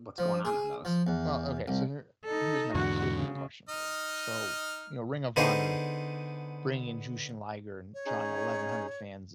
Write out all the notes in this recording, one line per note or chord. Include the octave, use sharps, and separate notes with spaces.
F3
G#4
F3
E2
C2
D#4 A4
E2 G#2 D3 F#4 F#5
C#3
D#4 D#5 F6
D3 B3 D#4 G#4 C5
C#5
C#4 D#4 G#4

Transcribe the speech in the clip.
what's going on on those. Well, okay, so here, here's my next. Here's a question for you. So, you know, Ring of Honor bringing in Jushin Liger and drawing 1,100 fans